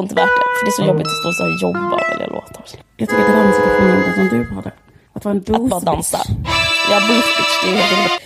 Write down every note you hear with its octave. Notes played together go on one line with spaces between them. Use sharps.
B4
D#3
E6
F4
E5
G#2 G#4 B4
E4 D5 E6
F4 D#5 F5 F#5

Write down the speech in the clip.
inte värt det. För det är så jobbigt att stå och så här jobba och välja låtar. Jag tycker drömsituationen är den som du hade. Att vara en Att bara booth dansa. bitch. Ja, booth bitch, det är helt underbart.